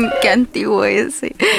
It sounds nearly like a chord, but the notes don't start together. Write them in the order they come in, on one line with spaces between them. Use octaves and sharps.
F5 F#5 C#5 C5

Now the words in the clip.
Qué antiguo ese.